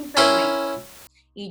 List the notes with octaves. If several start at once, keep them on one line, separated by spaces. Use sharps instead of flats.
C#4 E4 A#4 G5 B5 C6